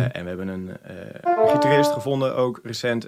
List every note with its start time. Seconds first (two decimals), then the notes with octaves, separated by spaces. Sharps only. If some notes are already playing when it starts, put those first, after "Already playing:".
1.26 F4
1.37 A3
1.48 D4